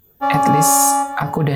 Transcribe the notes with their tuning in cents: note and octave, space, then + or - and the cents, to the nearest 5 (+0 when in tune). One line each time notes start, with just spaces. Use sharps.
C#4 +0 D5 -20